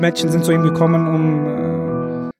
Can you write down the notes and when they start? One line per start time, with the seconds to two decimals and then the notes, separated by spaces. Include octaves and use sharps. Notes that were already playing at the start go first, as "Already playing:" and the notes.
Already playing: B3 E4
0.19 E3
0.53 E3 D6
0.86 E4 C#6
1.20 B3
1.54 E3
1.88 B2 D6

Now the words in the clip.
Menschen sind zu ihm gekommen, um äh,